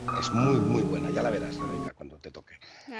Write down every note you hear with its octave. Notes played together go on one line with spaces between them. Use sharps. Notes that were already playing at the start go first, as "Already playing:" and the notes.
Already playing: B2 A#3
D#6
E6
F#2 D3 F3 G#3 D#6
C#3 F#3 A3 C4 C#6